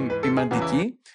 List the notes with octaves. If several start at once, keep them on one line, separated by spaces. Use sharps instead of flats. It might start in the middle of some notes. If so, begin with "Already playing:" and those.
Already playing: G#2 E3
B4
A4
G#4
E2 C#3 E3 F#4
E4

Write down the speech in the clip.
ποιμαντική,